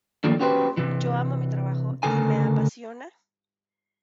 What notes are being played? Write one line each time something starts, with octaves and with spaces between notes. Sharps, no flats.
D3 D#3 F3 G3 A3 A#3
C#4 F#4 G4 B4 C5
C3 E3
D2 G2 C#3 A4 A#4 G#5